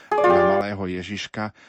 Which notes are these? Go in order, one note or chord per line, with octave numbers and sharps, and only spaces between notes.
G#4
D5
F4
G4